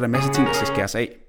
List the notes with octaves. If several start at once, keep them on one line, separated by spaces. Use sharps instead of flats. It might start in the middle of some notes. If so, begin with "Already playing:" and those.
C#3 G#4
C#4 F#4
A#4
C#4 G#4